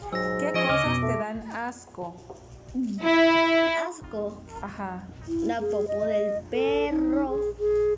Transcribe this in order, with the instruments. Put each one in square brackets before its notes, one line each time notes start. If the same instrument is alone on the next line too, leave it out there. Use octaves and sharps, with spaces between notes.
[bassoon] G#2 [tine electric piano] F#3 [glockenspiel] E6 A#6
[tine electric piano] F3 [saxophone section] C#4 C#5 D#5 [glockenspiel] A#6 D7
[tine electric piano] D2 C#3 F6 [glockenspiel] D6
[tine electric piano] F2 B2 B3
[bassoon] A3
[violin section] E4
[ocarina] E4
G#4
D#5
A4
D#4
G#4
G#4